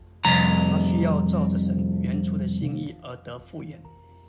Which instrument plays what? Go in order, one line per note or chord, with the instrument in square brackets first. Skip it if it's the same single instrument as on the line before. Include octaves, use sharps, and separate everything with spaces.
[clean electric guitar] C2 F2 A#5